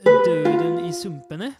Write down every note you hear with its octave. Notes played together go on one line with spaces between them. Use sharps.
B4
F4